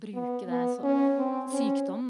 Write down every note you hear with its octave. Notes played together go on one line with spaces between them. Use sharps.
B3
B3
C#4
C4
C#4